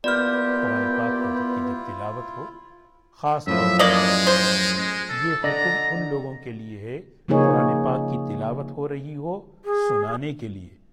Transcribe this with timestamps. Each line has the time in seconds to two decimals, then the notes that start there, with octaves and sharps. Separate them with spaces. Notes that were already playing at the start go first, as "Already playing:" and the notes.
0.04 A#2 B3 E4 F4 G4 D5 F6
3.47 F#2 A2 F3 E5
3.79 G#3 A#3 D5 D#5
4.27 C5
4.78 G#3
5.10 A4
5.44 D3 D5 D#5 A#5
7.28 C#3 F3 A#3 D#4 G#4 C#5
9.65 G#4